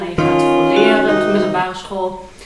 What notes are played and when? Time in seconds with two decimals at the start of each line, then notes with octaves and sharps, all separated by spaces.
0.18 D#3 C#4 F4
0.76 F#4
1.08 C3 D#4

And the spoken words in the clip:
En je gaat voor leren op de middelbare school.